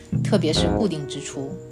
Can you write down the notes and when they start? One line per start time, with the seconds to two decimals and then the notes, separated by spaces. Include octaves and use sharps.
0.12 B2 D#3 G#3
0.55 B1 F2 G#2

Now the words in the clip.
特别是固定支出，